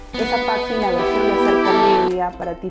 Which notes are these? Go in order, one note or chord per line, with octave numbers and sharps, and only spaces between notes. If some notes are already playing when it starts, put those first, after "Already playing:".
B3
E4 G4
B3 A4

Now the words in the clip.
esa Paxi en la versión de hacer comedia para ti?